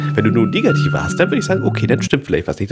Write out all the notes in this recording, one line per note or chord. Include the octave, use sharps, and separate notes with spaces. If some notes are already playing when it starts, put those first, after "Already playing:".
Already playing: D3 E6
F#3
D3 F6
F#3
A2
F#3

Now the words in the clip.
Wenn du nur negative hast, dann würde ich sagen, okay, dann stimmt vielleicht was nicht.